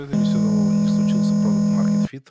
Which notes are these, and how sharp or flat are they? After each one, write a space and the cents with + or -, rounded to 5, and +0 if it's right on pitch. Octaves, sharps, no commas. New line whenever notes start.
E3 +0 G#3 +0